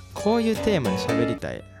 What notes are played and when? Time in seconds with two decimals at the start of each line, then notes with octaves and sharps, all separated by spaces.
0.16 G#4 C#5 D5
0.55 F#2 D3 B3 D4
0.84 A#2 F#3 A3 B3 B4 C#5
1.09 C#4 A4 D5 D#5 F5